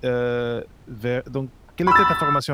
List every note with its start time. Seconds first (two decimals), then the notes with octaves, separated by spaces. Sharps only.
1.87 B5
1.91 E6
1.95 A6